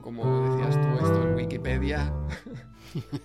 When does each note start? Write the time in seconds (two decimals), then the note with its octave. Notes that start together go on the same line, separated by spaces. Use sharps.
0.21 C3
0.61 D3
0.97 G2 E3
1.28 G#1
1.61 C2
1.95 D2